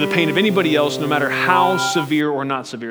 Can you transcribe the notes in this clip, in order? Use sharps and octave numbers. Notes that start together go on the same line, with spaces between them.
G3
C3
G5 B5 F6